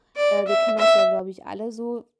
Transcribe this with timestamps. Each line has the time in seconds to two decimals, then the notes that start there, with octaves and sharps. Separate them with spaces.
0.16 D5
0.47 E5
0.78 E5